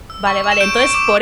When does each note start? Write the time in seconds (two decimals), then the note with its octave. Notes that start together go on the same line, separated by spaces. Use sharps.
0.10 E6
0.27 C#6
0.44 C#6
0.52 E7
0.60 G6 D7
0.77 G6
0.95 D6